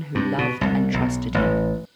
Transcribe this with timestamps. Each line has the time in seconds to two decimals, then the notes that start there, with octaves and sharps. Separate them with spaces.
0.15 G2
0.38 B2
0.61 C2
0.94 B1
1.34 A1